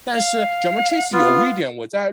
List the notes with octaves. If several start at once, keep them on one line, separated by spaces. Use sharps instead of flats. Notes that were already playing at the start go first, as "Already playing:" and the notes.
F5
B3 F4 F5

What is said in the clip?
但是 Jamal Chase 有一点，我在。